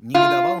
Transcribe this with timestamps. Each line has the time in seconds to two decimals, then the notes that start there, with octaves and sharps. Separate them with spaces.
0.15 F4